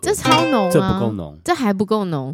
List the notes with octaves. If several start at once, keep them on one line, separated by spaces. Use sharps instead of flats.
C4
A#4
C5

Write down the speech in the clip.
这超浓啊！这不够浓，这还不够浓。